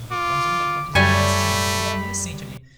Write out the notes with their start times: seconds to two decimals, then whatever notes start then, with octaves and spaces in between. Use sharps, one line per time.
0.11 F4 D6
0.95 F#2 G3 A3 C#5 G#5 B5